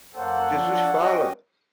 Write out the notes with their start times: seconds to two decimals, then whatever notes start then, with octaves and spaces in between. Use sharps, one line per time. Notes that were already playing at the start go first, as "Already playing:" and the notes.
0.15 F#2 A#3 A4 C5 C#5 F#5
0.50 F3 D4
1.00 C#4 F#4 G4 D#5